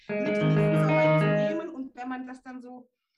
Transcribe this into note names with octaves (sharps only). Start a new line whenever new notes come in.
G#3
G#3
D#3
G#3
D#3
D#4
D#3
G#3